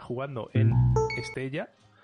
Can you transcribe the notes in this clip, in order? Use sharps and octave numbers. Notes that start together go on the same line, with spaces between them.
A2
B1
A4
C#7